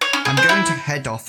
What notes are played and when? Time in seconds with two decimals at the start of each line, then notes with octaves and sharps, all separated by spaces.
0.01 C#5
0.13 C#4
0.25 G#4
0.37 C5
0.49 E4